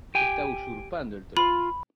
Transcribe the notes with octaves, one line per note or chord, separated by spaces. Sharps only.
G4 G5 G#5
F4 B5